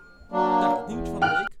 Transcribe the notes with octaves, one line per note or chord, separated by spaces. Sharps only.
F#3 A#3 D4
E2
G5 F6 F#6